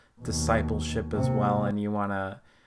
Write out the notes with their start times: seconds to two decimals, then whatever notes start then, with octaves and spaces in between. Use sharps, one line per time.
0.21 D#2 B2
1.14 C3 A#3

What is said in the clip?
discipleship as well and you want to